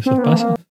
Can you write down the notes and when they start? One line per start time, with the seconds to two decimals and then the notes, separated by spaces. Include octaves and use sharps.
0.06 C4
0.18 B3
0.24 A#3
0.36 A3
0.40 A#3